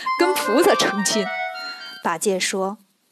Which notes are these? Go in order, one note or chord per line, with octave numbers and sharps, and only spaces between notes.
C6
D4
C5
D6
G5
A#5
E5
F#5
F6
G6